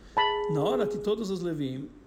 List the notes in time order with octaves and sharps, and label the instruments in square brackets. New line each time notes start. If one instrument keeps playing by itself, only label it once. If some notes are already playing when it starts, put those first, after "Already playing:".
[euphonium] G#4 [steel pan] A5 B5